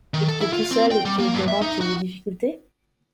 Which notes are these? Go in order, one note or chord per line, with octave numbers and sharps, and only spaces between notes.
D#3
A4
E4
F4
C4
G5
G3
A#3
G2
E5
D#4
F#4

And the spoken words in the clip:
et que tu es tout seul et que tu es devant tes difficultés.